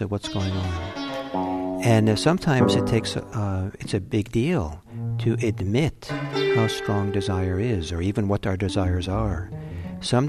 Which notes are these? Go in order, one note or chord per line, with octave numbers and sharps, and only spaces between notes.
D#4
D4
D#3
F#4
A2
C#4
C3
F#2
G2 B3 G#4 A#4 C#5
A#2
C#3
G4 A4
D4
F2
B1
A2
D#3
F2
F#3